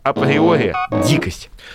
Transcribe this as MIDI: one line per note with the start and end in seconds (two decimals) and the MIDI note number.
0.16 0.64 40
0.16 0.65 45
0.74 0.85 78
0.74 0.85 85
0.74 0.85 87
0.92 1.06 28
0.92 1.07 63
0.92 1.07 73
1.09 1.23 37
1.09 1.19 52
1.09 1.19 63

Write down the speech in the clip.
априори дикость.